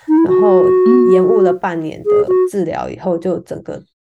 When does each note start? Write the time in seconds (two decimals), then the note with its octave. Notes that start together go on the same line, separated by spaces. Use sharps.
0.09 D#4
0.18 E4
0.28 F#4
2.06 G#4
2.28 F#4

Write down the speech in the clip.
然后延误了半年的治疗以后，就整个